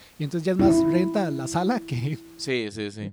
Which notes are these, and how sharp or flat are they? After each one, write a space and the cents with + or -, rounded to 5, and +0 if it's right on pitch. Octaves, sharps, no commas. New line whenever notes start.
E4 +5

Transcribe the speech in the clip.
Y entonces ya es más renta la sala que, Sí, sí, sí.